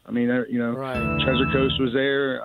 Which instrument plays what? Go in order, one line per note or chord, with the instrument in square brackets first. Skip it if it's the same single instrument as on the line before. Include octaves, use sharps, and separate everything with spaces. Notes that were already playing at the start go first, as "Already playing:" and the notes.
[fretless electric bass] E1 C#2 [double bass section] D3 E3 [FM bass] A3 [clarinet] E6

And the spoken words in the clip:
I mean, you know, right. Treasure Coast was there.